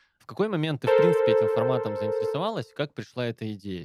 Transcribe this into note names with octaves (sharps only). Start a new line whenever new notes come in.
A4 A#4 C5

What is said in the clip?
В какой момент ты, в принципе, этим форматом заинтересовалась? Как пришла эта идея?